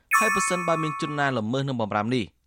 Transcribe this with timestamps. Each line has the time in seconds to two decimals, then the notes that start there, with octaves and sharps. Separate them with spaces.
0.11 C#6 D6 E6 A6 C#7 D#7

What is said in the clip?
ហើយប្រសិនបើមានជនណាល្មើសនឹងបំរាមនេះ